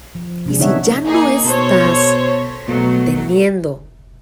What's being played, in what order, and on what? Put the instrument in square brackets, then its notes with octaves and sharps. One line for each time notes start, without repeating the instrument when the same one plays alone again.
[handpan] F3
C3 D4 G#4
D3 B3 D#4 C#5 E5 F#5
[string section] A#3 D#4 G#4
[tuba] B2 [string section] A4 C5 C#5
[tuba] B2 [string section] F#3 A3